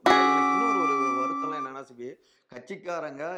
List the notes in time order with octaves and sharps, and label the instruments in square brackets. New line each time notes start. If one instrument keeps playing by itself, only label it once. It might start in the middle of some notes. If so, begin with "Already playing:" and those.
[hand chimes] C#4 E6 B6 [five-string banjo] F#4 G#4 [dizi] D6